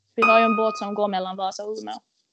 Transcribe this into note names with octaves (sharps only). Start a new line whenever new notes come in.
D#6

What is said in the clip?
Vi har ju en båt som går mellan Vasa och Umeå.